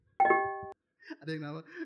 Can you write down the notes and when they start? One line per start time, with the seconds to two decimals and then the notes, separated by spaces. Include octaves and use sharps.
0.20 G5
0.25 D#5
0.30 G4